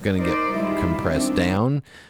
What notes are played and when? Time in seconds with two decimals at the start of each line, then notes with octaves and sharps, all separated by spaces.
0.16 D#4 A#4 C5 D5
0.53 D#3 G3 G#3 E4 F4
1.07 D#3 C4 D4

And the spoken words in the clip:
going to get compressed down.